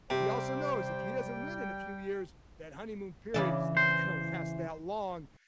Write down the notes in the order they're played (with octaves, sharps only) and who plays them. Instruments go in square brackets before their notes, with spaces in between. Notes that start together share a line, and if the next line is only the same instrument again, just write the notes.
[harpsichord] C3 [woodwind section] G3 G5 [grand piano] G4 [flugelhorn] C5
[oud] C#3 E3 D5
[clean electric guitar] C5